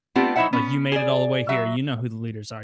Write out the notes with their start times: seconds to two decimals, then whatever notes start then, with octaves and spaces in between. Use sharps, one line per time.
0.15 A3 B3 C4 D4 F4 G4
0.36 F#3 D#4 E4 C5 E5 F#5
0.53 B3 C#4
0.92 G#4 D5
1.49 F#3 E5